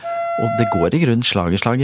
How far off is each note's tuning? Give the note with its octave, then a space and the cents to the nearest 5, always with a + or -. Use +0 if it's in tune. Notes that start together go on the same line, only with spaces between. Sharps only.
F5 -45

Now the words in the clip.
Og det går i grunnen slag i slag.